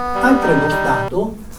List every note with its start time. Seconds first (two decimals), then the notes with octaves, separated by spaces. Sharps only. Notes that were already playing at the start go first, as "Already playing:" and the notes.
Already playing: B3
0.14 G3
0.42 D#4
0.71 G3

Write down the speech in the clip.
altre lo Stato